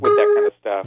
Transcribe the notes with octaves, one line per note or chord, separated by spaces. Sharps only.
G#4